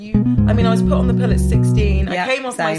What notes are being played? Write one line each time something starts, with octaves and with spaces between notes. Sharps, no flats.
B2 G#3
B3
C#2 G#2 G#3
B2 F#3
C#2
B2
C#2
B2
C#2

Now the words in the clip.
You, I mean, I was put on the pill at 16. Yeah, I came off same.